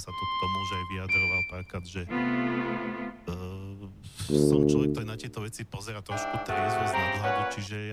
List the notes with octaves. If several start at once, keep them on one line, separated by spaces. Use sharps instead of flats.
C6
D7
C3 A3 B3 F4
D2
G#2 D4 E4 G5
C3 G#3 A3 F#4 F#5
C#3 C4 G4 A#5
A#2 C#4 B4 C#5 F#5